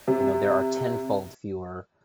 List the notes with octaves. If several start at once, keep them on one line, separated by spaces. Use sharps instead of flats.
C3